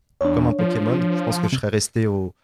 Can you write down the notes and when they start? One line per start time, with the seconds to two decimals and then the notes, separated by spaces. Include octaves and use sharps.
0.21 E2 D4 C#5
0.59 F3